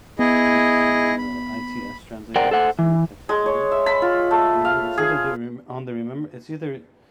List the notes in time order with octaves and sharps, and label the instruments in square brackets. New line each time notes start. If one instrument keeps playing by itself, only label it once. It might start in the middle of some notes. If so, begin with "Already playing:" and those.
[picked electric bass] B3 [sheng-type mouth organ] E4 G#4 D#5
[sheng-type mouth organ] B5
[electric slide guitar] A#4 C5 D5 F#5 G5
A4 C5 F#5
E3
[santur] G#3
C#5
E5
B5
F4
A3
F5
G#4